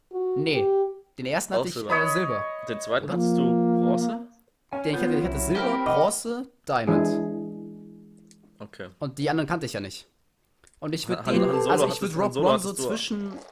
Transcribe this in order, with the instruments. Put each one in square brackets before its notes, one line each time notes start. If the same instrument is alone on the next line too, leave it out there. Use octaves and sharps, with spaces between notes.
[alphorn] F#4
G4
[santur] C#5 D#5 B5
[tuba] F3 [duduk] A#3
[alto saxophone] C#4 [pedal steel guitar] G#5
[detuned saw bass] B3 [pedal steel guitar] F4 G6
[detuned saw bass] C2 [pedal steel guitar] F#3 E4
[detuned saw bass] C4 [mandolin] G4 A#4 B5
[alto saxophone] D#5 [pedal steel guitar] F#5 D6
[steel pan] E3 G#3 D4 G#4
[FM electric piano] F#3 F4 [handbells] G4 B4 C5
[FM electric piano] A4